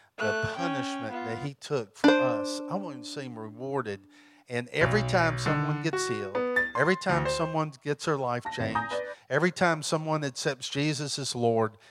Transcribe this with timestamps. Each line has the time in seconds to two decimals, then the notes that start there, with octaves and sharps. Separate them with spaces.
0.18 A3 F#6
0.56 C#4 G5
1.10 B3 F4
2.04 D4 C5
4.81 B1
5.46 D3
5.93 F#4
6.35 B3
6.56 A6
6.75 C6
7.09 D2
7.25 C5
8.45 A5 A#6
8.60 G#1
8.75 G#5 A#5 D#6 G6 A#6
8.91 B4 D5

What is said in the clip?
the punishment that he took for us. I want to see him rewarded and every time someone gets healed, every time someone gets their life changed, every time someone accepts Jesus as Lord,